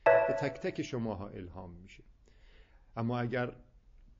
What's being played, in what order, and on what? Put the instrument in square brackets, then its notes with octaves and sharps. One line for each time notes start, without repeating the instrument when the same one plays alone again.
[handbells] B4 C#5 E5 A5